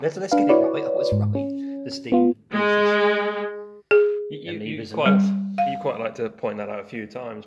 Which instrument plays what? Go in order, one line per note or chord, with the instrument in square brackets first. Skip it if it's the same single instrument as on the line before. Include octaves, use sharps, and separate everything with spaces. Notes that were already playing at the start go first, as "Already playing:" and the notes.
[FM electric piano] D4 B4 F5
E4 F#4 B4 C#5 D5
G#2
C#4
B3 F4
[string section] G#3
[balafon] G#4
G3
F5